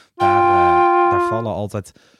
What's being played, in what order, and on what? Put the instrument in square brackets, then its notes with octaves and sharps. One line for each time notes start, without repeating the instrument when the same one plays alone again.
[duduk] F4 [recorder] G5